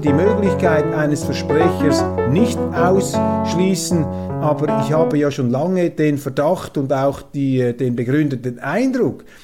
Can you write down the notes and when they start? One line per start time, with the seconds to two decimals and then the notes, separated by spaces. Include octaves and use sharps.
0.07 F#2 A4
0.26 B4
0.45 C#3 B4
0.65 A4
0.83 E3
1.22 F#2
1.50 A4
1.60 F#2 F#4
1.80 C#4
1.89 E4
1.98 F#2 F#4
2.18 A4
2.37 E3 B3
2.57 B3
2.76 C#3 B3
2.94 B3
3.14 F#2 A3
3.53 E3
3.91 F#2
4.29 C#3
4.68 C#3 A3
4.96 B3